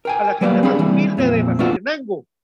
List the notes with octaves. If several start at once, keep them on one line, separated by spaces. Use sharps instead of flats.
A#4 G5 G#5
F#3 G3 A#3 B3 D5 F5
C4 D4 G#4 B5
E3 G3
F2 A#2 C4
A3 B3 D4 F4 F#4